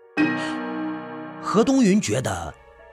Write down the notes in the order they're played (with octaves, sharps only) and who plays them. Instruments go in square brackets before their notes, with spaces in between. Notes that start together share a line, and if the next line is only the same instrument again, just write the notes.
[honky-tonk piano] B1 D#3 A#6 D#7